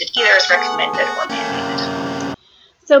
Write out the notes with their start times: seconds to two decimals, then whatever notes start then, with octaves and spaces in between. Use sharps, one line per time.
0.17 G#4 A4 F#5
0.50 A3 B3 G#4
0.95 F#4
1.30 A3 A#3 C#4 G5
1.49 F#2 C3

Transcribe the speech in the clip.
it either as recommended or mandated. So